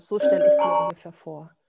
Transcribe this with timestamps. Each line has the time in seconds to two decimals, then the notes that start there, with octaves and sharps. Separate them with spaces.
0.20 C#4 D5
0.41 D5
0.59 G#5 A#5 C6 C#6
0.75 A#5